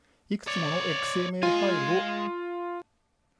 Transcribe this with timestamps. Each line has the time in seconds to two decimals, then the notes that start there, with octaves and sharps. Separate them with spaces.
0.47 C#5 D5
1.43 G#3 F4 G#5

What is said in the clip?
いくつもの XML ファイルを